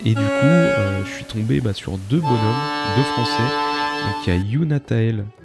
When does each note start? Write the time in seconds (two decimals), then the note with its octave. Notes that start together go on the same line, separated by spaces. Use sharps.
0.16 C#4
2.25 D3 A5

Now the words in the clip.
Et du coup, euh, je suis tombé bah, sur deux bonhommes, deux français. Donc il y a Yunatael